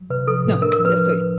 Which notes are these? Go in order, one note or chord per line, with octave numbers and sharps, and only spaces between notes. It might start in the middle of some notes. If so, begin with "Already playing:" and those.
Already playing: F#3
C3 B4
F3 A4
A2
D4 A#4
A#4
F3
B4